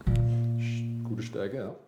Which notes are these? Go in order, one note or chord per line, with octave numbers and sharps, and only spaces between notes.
A#2 A#3